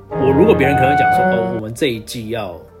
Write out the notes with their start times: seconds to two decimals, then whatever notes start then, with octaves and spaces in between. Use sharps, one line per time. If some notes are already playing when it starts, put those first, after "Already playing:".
0.12 F2 D#3 G#4
0.63 F#5
1.11 F#3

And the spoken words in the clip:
我如果别人可能讲说哦，我们这一季要